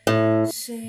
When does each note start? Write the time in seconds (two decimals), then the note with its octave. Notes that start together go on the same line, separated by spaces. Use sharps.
0.07 A2